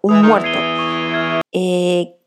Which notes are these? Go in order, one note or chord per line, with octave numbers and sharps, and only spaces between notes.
E3 D#6
D#3
E2 E3
G#6 C7 D#7 G7
C#6
F6 G#6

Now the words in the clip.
un muerto, eh,